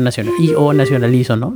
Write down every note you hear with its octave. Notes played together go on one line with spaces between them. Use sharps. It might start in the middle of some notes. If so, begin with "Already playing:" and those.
F4
A#4
G4